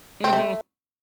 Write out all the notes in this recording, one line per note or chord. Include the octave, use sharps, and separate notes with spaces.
C4
A3